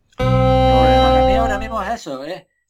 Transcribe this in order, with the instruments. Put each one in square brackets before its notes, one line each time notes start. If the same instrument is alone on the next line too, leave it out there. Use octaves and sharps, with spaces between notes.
[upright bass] B1 [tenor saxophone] C4